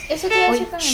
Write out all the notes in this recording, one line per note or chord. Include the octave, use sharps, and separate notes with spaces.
A4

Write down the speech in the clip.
Eso te iba a decir también.